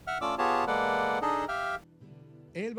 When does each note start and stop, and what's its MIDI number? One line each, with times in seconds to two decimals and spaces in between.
0.07 0.18 76
0.07 0.18 78
0.07 0.18 89
0.21 0.35 57
0.21 0.35 61
0.21 0.35 65
0.21 0.35 74
0.21 0.35 86
0.21 0.35 88
0.38 0.65 59
0.38 0.65 65
0.38 0.65 67
0.38 0.65 68
0.38 0.65 73
0.38 0.65 81
0.67 1.19 56
0.67 1.19 58
0.67 1.19 69
0.67 1.19 71
0.67 1.19 74
0.67 1.19 78
1.22 1.45 62
1.22 1.45 63
1.22 1.45 68
1.22 1.45 69
1.22 1.45 75
1.48 1.75 67
1.48 1.75 76
1.48 1.75 77
1.48 1.75 79
1.48 1.75 89